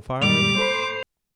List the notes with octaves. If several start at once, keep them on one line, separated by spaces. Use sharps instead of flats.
F#2 A#2 G3 G#3 D6 F7
A4 C5 B5